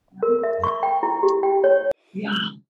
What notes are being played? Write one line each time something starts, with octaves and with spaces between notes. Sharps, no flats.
A#4
E5
C#6
G5
E4
G4
G5
C#5